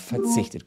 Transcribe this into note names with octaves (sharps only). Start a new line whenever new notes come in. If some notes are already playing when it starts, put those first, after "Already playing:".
A#3
G4
A#3